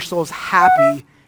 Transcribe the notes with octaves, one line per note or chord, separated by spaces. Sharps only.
F#5
E5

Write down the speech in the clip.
souls happy